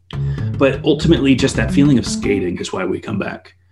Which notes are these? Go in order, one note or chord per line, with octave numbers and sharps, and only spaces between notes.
C#2
A2
C#2
D#3
C2
B3
D#2
C2
F#3
G#3
A3
C4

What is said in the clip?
But ultimately, just that feeling of skating is why we come back.